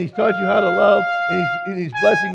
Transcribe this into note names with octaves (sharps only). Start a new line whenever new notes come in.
F5
G#5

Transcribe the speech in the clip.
he's taught you how to love and he's, and he's blessing